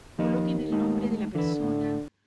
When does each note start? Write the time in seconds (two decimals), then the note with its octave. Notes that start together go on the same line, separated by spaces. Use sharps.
0.19 D#2 F3 D#5
0.72 G#3 A3 D#4
1.35 D3 E3 B4
1.62 A2